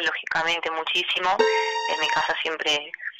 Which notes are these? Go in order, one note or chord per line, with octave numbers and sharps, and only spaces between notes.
A4 C5 A#5